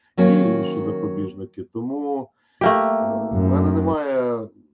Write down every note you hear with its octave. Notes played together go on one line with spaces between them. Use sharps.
D#3 F#3 A#3 C#4
A3 A#3 G4
F#2